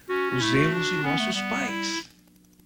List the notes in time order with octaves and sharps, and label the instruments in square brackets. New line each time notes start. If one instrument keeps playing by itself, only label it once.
[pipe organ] C#4 [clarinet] F#4
[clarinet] F#4
[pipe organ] A3 [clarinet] E4
[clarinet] F#4
[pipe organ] D4
[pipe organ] B3 [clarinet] C#4
[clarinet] A3
[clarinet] G3 [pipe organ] B3
[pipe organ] E4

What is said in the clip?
os erros em nossos pais.